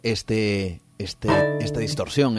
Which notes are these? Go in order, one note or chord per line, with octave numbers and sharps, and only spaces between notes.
D3 D#4 E4 D5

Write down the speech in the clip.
este, este, esta distorsión,